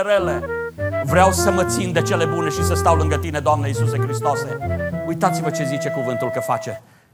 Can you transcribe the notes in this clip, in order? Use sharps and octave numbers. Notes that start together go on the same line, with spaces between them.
E2 F4
C#5
A#4
G2 D5
E5
F2 E5
A#4
C#5
A2 F4
A#2
A2 G4
F2
F2
A2
A#2 A#4
A4
G4
A4
A4
C#3 A#4
A#4
F2 F5
E5
D5
E3 E5
E3 F5
F5
E5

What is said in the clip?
rele, vreau să mă țin de cele bune și să stau lângă Tine, Doamne Iisuse Hristoase. Uitați-vă ce zice cuvântul că face.